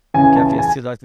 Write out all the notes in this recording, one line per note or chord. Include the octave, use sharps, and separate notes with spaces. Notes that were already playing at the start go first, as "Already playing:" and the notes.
C#3 E3 G#5
A5
G#5